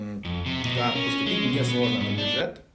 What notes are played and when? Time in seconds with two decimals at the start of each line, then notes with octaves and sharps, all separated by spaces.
0.25 F2
0.46 C3
0.65 B2
0.77 A#4
0.95 C#4
1.26 G#3
1.53 B2
1.68 B3
1.83 B3
2.00 G#2
2.18 D4